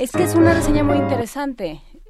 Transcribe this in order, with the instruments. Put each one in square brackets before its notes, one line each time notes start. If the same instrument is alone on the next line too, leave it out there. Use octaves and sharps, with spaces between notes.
[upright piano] G#2 D#5
G3 C#4
G#2 D#5
G3 C#4 F5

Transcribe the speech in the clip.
Es que es una reseña muy interesante,